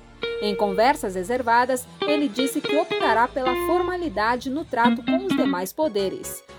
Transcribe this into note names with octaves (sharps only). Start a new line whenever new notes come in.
A#4
G4
G#4
A#4
A#4
G#4
G#4
G4
F4
A#3
C4
C#4
C4
C#4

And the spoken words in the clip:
Em conversas reservadas, ele disse que optará pela formalidade no trato com os demais poderes,